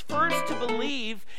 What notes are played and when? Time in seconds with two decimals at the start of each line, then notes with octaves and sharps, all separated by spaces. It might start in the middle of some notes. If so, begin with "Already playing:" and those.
0.09 E3 C4 D4
0.30 E4 C5 D5
0.48 G#4 B4 G5
0.69 A#3 A4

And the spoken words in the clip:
first to believe,